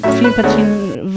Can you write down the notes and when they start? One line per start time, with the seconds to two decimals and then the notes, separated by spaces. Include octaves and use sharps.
0.03 A2 F#3 C#4 E5
0.24 B4
0.43 D2 D3 G#3 B3 D4 C#5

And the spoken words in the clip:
vielen Partien